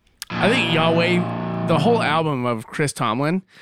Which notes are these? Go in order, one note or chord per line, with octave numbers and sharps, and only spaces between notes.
F2 A#2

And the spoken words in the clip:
I think Yahweh, the whole album of Chris Tomlin,